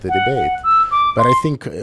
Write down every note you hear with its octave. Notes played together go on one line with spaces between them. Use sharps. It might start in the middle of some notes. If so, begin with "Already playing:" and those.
F#5
F#5
E6
D6
C6